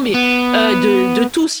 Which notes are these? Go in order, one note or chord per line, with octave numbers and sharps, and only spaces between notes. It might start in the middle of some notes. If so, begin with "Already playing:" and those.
B3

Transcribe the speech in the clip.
mais de, tous.